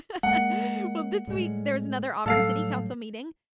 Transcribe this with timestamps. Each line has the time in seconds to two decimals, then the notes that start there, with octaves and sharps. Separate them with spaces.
0.23 G#3 A#3 F#5
1.27 A2 G3 G#3
2.26 A2 F#3 G3 A4 F5 C7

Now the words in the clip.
well, this week there was another Auburn City Council meeting,